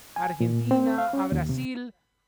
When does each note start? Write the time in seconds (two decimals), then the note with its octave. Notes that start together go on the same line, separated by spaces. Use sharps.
0.16 G#5
0.40 A#2
0.71 C4
0.98 F5
1.13 C#4
1.32 D#2
1.49 C3